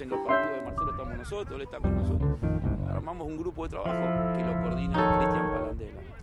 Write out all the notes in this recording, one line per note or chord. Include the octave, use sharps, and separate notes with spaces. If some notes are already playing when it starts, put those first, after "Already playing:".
D4 E4 G4
C#4 D4 C#5 E5 C6
D6
C2 F2 G3
E2 G2
C#2 D3
A1 F2 D#3
F#1 C2 G#2
F#1
F3 E4 A4 E5
D#2 D#3 D#4 A4 C#5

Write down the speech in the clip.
En los partidos de Marcelo estamos nosotros, él está con nosotros. Armamos un grupo de trabajo que lo coordina Cristian Palandela.